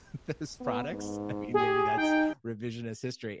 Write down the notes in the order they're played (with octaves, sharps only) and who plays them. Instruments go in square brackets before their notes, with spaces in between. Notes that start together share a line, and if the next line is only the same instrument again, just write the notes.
[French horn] B3
G#2
[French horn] G4 [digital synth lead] G#4
[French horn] D#4 [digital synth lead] G5